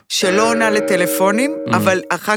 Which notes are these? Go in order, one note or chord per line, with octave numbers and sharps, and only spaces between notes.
D#4 A#4 C#5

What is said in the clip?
שלא עונה לטלפונים, Mhm. אבל אחר